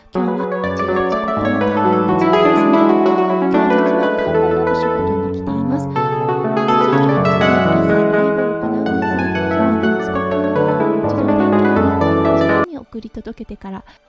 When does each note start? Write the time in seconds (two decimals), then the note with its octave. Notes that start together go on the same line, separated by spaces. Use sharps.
0.15 F#3 G#4
0.28 B4
0.39 F#3 B4
0.52 C#5
0.64 F#2 D5
0.79 D5
0.88 F#3
0.96 C#5
1.12 A3 D5
1.28 E5
1.37 G#2
1.45 C#5
1.61 G#2 B4
1.77 A4
1.84 F#3
1.93 A4
2.09 E3 F#4
2.21 E4
2.33 E3 G#4
2.45 D4
2.57 G#3 D4
2.73 E4
2.82 G#3
2.89 F#4
3.05 F#3 F#4
3.18 F#4
3.30 F#3 E4
3.42 C#4
3.54 A3 D4
3.70 B4
3.78 A3
3.86 C#5
4.02 G#3 B4
4.19 B4
4.27 E2
4.34 A4
4.50 E2 A4
4.67 B4
4.75 E2
4.83 A4
4.99 F#2
5.23 F#2
5.47 C#3
5.72 C#3
5.96 B2 A4
6.12 G#4
6.20 B2
6.28 F#4
6.44 A3
6.57 G#4
6.68 B2 A4
6.81 B4
6.92 C#3 C#5
7.09 D5
7.17 F#2
7.25 E5
7.41 G#3 F#5
7.65 E3
7.89 G#3
8.13 G#3
8.38 G#3
8.63 A2
8.86 F#2 F#5
9.02 A5
9.11 F#2
9.19 G#5
9.35 E3 F#5
9.51 E5
9.59 A3
9.83 F#3 F#5
10.00 D5
10.07 F#2
10.15 C#5
10.31 A3 C#5
10.44 C#5
10.56 D3 B4
10.68 A4
10.80 G#3 E4
11.04 G#2 D4
11.18 C#4
11.28 G#3 D4
11.40 F#4
11.52 G#3 G#4
11.65 B4
11.76 F#2 A4
12.01 E3 D5
12.25 E3 E5
12.41 D5
12.49 G#3